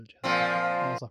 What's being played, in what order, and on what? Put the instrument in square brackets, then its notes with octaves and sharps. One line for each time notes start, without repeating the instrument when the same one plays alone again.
[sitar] A#2 F3 C4